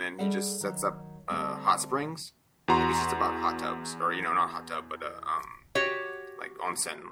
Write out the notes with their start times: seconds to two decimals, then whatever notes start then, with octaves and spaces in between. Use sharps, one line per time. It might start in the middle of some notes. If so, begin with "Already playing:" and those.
0.18 G3 G#4 A4 D#5 E5 F#5
0.61 D#3 F#3
1.30 D3 G3 A3 C4
2.68 E2 F#4 A#5 C6
5.75 F#4 G4 C#5